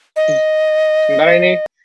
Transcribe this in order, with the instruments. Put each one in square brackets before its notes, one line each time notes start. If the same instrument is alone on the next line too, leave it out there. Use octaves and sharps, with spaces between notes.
[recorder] D#5